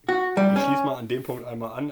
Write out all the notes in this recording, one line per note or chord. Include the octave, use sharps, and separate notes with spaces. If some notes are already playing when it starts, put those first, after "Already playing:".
F#4
G3
C#4